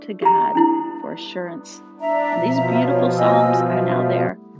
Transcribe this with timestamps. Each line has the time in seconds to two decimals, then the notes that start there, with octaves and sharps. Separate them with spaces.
0.22 G4 A#5
0.55 D4 E4
2.00 D4 E5 A#5
2.36 B2 F3
2.86 C#5
3.17 D#5 G#5 E6
3.67 E5